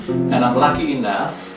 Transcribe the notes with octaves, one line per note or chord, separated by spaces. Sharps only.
C3 F3
A3 D4
F3